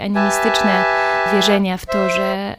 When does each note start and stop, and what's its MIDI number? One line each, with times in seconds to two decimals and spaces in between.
0.15 1.56 67
0.15 1.56 71
0.15 1.56 76
0.15 1.56 80
0.15 1.56 81
1.89 2.32 72
1.89 2.32 76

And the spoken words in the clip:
animistyczne wierzenia w to, że